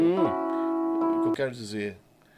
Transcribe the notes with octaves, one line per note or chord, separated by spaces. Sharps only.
E4
C#4 F#4
E4